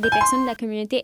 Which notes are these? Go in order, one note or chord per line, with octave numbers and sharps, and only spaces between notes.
G6
G#5
C6